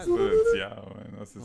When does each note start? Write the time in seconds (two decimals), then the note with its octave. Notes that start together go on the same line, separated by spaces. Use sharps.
0.06 F4
0.18 G4
0.30 A4
0.44 A#4